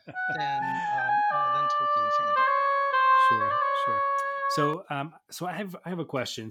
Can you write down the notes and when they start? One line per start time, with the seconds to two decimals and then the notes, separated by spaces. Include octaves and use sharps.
0.15 F#5
0.38 G#5
0.62 A5
0.84 G#5
0.98 G5
1.08 G#5
1.31 D5
2.36 C5
2.47 C#5
2.93 C5
3.40 C#5
3.51 D5
3.61 C#5